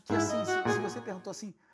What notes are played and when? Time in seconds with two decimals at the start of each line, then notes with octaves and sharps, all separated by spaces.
0.09 G#2 E4
0.28 D#5
0.46 F#4
0.65 A#2 G#4